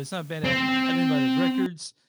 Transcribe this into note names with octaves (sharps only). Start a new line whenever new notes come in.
C4